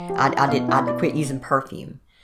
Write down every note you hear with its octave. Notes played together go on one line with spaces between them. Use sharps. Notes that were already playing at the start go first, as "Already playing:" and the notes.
Already playing: F3
G4
E4
B2 F5
E4
D5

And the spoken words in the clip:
I, I did. I quit using perfume.